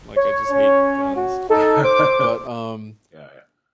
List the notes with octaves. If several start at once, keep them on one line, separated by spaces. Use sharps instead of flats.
C#5
C#4
F#4
D#4 A4
C5 D6